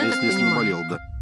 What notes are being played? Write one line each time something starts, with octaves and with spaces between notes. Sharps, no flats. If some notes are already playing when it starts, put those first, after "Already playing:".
Already playing: C4 F5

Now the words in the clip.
если, если не болел, да.